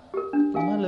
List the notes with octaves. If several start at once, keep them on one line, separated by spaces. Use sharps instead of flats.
G4 A#4
D4
G4 A#4 F5 G#5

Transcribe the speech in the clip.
Nomás le